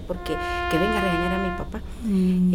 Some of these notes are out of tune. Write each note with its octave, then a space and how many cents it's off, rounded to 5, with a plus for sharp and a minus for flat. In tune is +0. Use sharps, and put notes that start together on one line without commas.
F4 +10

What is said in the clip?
porque que venga a regañar a mi papá. Mm.